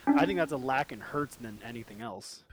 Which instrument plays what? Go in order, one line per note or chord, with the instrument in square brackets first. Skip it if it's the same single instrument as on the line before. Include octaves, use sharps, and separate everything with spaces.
[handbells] C#4 D4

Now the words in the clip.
I think that's a lack in Hurts than anything else.